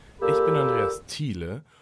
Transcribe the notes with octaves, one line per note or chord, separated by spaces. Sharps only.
A#2 A#3 G4 A4 B5 E6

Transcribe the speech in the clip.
Ich bin Andreas Thiele